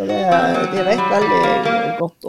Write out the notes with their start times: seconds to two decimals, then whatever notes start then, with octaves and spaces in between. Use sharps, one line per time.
0.09 F#4
0.32 C4
0.54 F#3
0.76 F#3
0.98 G3
1.21 G3
1.43 A#3
1.65 A#3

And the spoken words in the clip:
Og det, de vet veldig godt